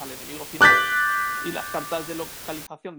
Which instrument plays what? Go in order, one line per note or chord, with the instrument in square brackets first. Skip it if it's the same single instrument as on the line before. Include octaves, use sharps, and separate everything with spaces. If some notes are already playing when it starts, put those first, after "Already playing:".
[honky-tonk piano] D6 F#6 G6 A6 B6